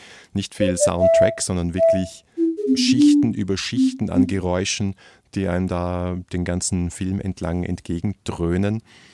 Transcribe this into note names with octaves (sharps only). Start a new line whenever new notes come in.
C5
D5
E5
E5
E4
G#4
C4
B3
C4
D4
C4
C4